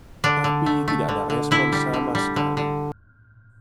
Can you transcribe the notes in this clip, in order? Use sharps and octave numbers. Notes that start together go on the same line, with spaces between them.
D3 D4
D3
A3
A3
D3
D3
D3 E4
G3
D3
G3
D3
D3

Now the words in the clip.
Tapi tidak ada respon sama sekali.